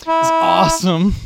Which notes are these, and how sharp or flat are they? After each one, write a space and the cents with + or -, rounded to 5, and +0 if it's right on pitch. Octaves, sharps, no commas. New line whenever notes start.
E4 -15